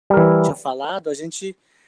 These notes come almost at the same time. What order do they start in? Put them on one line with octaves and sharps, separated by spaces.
G3 A#4 E3 E4